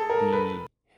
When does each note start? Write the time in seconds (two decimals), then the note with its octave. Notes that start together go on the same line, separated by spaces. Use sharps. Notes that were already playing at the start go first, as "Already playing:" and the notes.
Already playing: G#4 A4
0.10 A#4
0.33 B4